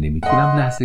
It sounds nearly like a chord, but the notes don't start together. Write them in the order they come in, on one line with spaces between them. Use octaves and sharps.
F#5 D#5 C6